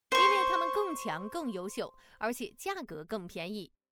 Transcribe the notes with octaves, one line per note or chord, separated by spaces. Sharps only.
C5 C#6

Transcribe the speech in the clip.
因为他们更强、更优秀，而且价格更便宜。